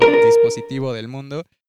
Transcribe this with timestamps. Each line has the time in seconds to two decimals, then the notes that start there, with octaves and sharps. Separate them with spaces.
0.02 A#4
0.08 D4
0.13 A#4